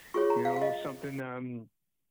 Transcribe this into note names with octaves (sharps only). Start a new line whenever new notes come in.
F4 G#4 C#5 C#6
A#5
F5
F5
D#5